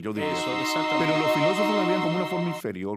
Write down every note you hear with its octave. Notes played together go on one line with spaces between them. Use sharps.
D#4 F#4 C6 E6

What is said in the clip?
yo diría. Eso, exactamente. Pero los filósofos la veían como una forma inferior,